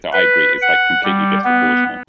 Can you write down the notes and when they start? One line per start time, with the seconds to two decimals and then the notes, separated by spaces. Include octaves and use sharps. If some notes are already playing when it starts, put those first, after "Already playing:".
0.13 B4
0.62 F#5
1.03 G3
1.44 B3